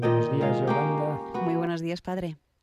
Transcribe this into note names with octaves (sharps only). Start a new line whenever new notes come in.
A#2 D#3 D#5 G5
D#3 G#3 F5
A#3 C#4 G4
B3 F#4